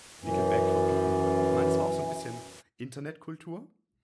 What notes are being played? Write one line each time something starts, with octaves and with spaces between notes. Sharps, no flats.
F#2 E3